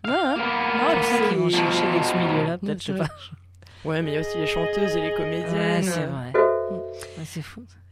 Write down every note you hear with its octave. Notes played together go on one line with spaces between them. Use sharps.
F5
A#3 B3
B2 F3
G#4 D#5
F#4 A4 B4 C5 D#5 E5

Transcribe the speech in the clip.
Ouais, hein. Non, C'est pour ça qu'ils vont chercher les- dans ce milieu-là, peut-être, je sais Ouais. pas. Ouais, mais il y a aussi les chanteuses et les Ouais, comédiennes. c'est vrai. Mm. Ouais, c'est fou.